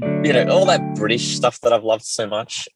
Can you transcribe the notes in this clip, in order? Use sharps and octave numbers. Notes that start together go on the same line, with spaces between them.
D3 F#3 A3 D5
E5
G5